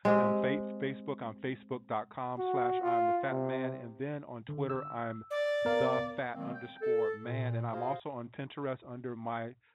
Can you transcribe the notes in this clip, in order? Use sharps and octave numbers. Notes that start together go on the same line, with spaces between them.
G#3 C4 G4
F#4
F4
C3
D3
E6
D5
B3 A#4 F5
D#3 F#3 G#3 A#3 C4
G5
A4
A#2
F4 F#4 G#4 C5 F5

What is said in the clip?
On Facebook, on facebook.com slash I'm the fat man. And then on Twitter, I'm the fat underscore man. And I'm also on Pinterest under my